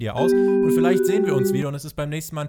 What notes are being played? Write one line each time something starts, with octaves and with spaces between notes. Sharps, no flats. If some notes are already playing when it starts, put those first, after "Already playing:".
B3 G4
G3
B3
B3
F#4
F#4
G3
F#4
G3